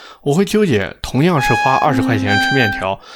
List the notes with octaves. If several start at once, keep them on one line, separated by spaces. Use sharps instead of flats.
G#5
C4
G5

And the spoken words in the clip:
我会纠结，同样是花二十块钱吃面条，